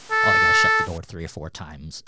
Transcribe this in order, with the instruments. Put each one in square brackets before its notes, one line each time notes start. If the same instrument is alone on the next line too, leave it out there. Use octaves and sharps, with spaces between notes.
[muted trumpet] A4